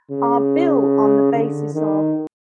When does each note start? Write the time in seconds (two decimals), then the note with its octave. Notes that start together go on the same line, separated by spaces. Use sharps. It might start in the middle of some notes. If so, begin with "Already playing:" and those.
0.11 C#3
1.33 D3
1.74 D#3